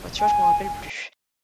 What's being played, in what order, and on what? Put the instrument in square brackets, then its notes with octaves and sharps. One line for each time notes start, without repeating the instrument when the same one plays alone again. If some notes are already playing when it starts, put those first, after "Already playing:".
[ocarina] G#5